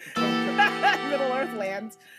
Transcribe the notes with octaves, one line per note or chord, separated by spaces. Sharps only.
E3 A#3 G4 A4 F#5 E6 A6